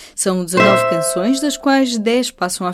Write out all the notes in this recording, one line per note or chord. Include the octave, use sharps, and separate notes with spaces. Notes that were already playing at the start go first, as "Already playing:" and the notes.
C5 E5